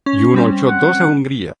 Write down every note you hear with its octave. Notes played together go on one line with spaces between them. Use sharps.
C#4
G3 C4 C#4
F#5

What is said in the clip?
y un 8-2 a Hungría.